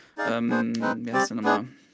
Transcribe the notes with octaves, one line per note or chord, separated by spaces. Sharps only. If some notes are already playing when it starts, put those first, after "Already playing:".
D#4 G#4 D5 F5
B3 D4 G#4 C5
G#3 C4 D#4 B4
G3 C4 G4 D5
B3 D4 G#4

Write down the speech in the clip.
ähm, wie heißt der nochmal?